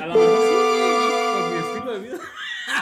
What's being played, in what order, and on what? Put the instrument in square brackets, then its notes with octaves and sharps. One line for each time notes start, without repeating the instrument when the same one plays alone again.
[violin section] B3 F5 D6 [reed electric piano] A4